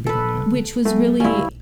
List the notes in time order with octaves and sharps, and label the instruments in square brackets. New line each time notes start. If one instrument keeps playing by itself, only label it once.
[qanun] A4 B4
[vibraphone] F#3 G#3 B3 [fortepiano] A3
[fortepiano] D2 F#3 G#5 [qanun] G3 E4 [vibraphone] F5 C#6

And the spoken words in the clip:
big one. Yeah. which was really.